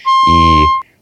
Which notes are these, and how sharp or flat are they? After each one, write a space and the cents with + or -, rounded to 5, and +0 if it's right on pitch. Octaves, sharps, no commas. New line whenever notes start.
C6 +20